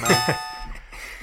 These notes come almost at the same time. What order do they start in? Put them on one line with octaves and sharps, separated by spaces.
D#6 A5 F#5